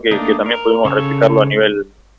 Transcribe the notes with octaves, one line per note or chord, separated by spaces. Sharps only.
A3 A#3 D4 D#4
A#4
C#3 A4 C#5